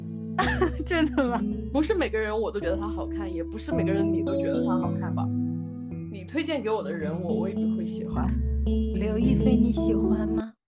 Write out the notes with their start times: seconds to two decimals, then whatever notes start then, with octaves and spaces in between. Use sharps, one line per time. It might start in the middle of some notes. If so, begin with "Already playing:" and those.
Already playing: G#2 E3 A3
0.42 C#2 B2 B3
1.27 F#3
1.40 G#3
1.52 C#2 B2 A3
2.61 D2 D3 E4
3.71 F#2 E3 E4
3.99 E4
4.27 C#4
4.54 B3
4.82 G#2 E3
5.91 F#2 E3
7.01 F#2 E3 F#3
7.29 A3
7.57 A3
8.12 C#2 B2
8.67 A3
8.94 F#3
9.22 C#2 C#3 E3 G#3
9.40 A3
9.49 G#3
9.77 E4
10.04 F#4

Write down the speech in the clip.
真的吗？不是每个人我都觉得他好看，也不是每个人你都觉得他好看吧？你推荐给我的人，我未必会喜欢。刘亦菲你喜欢吗？